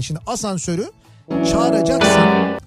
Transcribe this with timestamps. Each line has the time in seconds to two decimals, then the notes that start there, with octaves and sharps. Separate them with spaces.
1.30 E3 F#3 C#4 D4
2.01 F#2 G#3 C4 G4 B4 D5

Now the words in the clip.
şimdi asansörü çağıracaksan